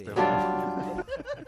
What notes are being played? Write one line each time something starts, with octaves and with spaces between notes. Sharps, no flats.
F#3 G3 D4 F4